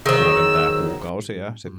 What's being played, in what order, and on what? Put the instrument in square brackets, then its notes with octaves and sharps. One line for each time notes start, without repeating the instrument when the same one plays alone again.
[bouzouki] D#3 F#3 [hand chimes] G#4 C5 [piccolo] E6